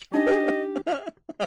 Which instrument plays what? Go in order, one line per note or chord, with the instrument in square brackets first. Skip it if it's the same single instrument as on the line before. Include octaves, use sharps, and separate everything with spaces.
[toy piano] D4 D#4 [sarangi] G4 [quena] D#5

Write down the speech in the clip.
今